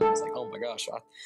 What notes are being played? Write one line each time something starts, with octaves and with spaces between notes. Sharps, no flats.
A4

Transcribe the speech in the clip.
me. I was like, oh my gosh, I,